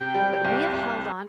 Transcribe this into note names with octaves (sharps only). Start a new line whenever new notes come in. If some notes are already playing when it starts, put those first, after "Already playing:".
Already playing: C3 G5
G3
C2
C2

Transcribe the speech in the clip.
But we have held on